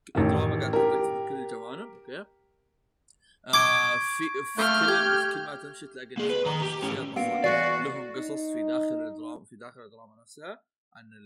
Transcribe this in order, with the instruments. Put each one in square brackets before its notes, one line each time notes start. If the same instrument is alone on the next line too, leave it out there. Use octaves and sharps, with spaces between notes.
[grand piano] A1 D#3
G4 A#4
[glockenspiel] C#6 G#6 D7 [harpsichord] D6
[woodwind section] A3 A#3 [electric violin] F6 G6
[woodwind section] G4 [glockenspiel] G#6
[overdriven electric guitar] A#3 G#4
B4
D#3 A#5
G4
A2 C#4
[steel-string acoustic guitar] A#3 D4 F#4 [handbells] B3 F5 D7
[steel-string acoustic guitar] E3 A3 [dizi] F#4 [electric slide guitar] D5 [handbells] C7
[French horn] D#4